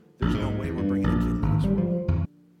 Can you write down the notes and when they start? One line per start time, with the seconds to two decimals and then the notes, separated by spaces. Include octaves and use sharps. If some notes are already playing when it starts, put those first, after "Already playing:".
0.22 A#1
0.34 G#2
0.64 E2
0.77 G2
1.04 A#1
1.42 G#1
1.64 G3
1.78 F3
2.08 E2